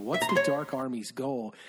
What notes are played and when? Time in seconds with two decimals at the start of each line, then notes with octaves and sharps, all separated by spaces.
0.14 E5
0.22 A#5
0.29 C6
0.36 C#5